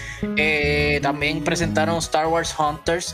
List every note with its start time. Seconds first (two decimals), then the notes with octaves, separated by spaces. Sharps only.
0.23 G#3
0.63 D#2
1.02 D3
1.46 F3
1.63 G#2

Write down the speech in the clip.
Eh, también presentaron Star Wars Hunters.